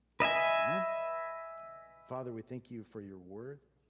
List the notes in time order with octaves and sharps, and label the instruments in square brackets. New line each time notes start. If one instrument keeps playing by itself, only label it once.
[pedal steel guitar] B4 D#5 E5 G#5